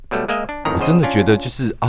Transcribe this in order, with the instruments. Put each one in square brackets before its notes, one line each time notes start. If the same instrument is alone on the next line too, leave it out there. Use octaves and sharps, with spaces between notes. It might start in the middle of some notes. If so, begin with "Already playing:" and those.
[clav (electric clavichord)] B2 F#3 G3 A3
G#3 A#3 D#5 E5
D4
A1 F2 A2 D#3 A#5
E2 C#3 C5 D#5
C#4 D4 F4